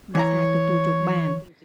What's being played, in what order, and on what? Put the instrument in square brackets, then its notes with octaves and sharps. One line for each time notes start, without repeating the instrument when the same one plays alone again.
[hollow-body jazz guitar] E3 A#5 [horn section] C#5